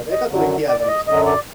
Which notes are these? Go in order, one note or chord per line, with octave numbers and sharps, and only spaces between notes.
D#5
F#2 D3 F#3
D5
D5
D#5
F#2 D3 F#3 D#5
D5